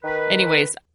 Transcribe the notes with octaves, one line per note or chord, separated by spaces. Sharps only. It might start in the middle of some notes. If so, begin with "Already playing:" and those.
D#3 B4